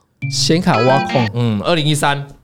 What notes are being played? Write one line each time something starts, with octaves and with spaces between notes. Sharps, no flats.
A#2 C#3 D7
G4 B4 D#6 E6 G#6
F#3 A3 F4 G5 G6
A#3 D4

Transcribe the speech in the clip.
显卡挖矿，嗯，二零一三、